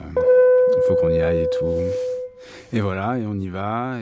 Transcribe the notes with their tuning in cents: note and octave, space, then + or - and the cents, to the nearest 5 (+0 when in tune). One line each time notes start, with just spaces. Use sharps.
B4 +35